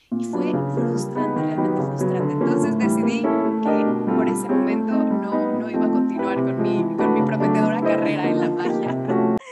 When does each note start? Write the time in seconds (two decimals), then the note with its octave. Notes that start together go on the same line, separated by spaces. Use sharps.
0.12 A#2
0.32 F#3 B3 D4 F4
0.53 C#3
0.74 F3 A#3
0.95 G3
1.15 B3 D#4 G#4 B4
1.36 D#3
1.58 F#3 B3 D#4 G4
1.78 C#3
1.99 F#3 B3
2.20 D3
2.40 F3 A#3 C#4
2.62 A2
2.82 E3 G3
3.03 A#3
3.24 C#4 E4 A4
3.45 A3
3.65 D4 G4 A#4 D#5
3.86 B2
4.07 G3 C4 F4 A4
4.28 G3
4.49 C4 F4 G#4 C#5
4.70 A3
4.90 C4 D#4
5.11 G3
5.32 B3 D#4
5.53 A#2
5.73 F3 A3 C4 D#4
5.95 C4
6.15 E4 G4 B4
6.36 C3
6.57 F3 G#3
6.78 E3
6.99 A3 D4 F#4 B4
7.19 C#3
7.40 F#3 A3 D4
7.61 B3
7.82 E4 A4 C5 D#5
8.02 D3
8.23 F3 A#3 D#4
8.44 F3
8.65 A#3 D#4 G4
8.86 C3
9.07 F3 A3 C#4 F#4